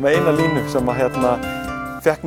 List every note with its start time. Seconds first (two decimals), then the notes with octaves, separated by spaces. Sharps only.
0.14 D3
0.39 B5
0.89 E5
1.14 C4
1.43 F5
1.68 D5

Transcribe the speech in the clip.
var með eina línu sem að hérna fekk